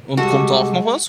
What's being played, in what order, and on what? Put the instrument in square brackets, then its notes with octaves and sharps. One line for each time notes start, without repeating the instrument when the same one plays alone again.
[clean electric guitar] C2 A4 [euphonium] G#3 [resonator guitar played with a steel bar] F#4 [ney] G4